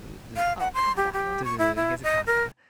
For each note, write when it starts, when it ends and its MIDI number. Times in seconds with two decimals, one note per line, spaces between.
0.36 0.53 77
0.60 0.68 78
0.74 0.92 84
0.97 1.09 67
1.13 1.42 67
1.44 1.55 85
1.59 1.74 64
1.76 1.94 64
2.03 2.21 75
2.27 2.44 70